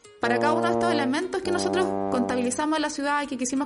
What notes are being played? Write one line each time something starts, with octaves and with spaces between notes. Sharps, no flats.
A#2
G2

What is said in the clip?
Para cada uno de estos elementos que nosotros contabilizamos en la ciudad y que quisimos